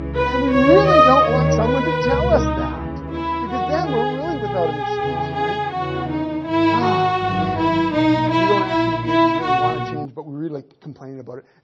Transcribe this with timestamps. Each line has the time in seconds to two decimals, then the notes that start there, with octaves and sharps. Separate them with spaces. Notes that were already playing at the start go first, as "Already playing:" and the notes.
Already playing: C#2 C#3 E3
0.14 B4
0.51 D#2 C#3 E3 C#5
0.89 D#5
1.26 D#2 D#3 C#5
1.63 B4
2.00 C#2 B2
2.37 D#4
2.74 D#2 C#3 E3
3.11 E4
3.49 E2 D#3 F#4
3.86 G#4
4.23 B1 B2 G#4
4.97 E2 C#3 E3
5.34 G#4
5.71 E2 C#3 E3 F#4
6.08 D#4
6.45 G#1 G#2 D#3 E4
6.82 F#4
7.20 G#1 F#2 E3
7.58 E4
7.93 B1 A#2 D#4
8.31 E4
8.68 A#1 A#2 E4
9.05 E4
9.42 B1 A#2 F#4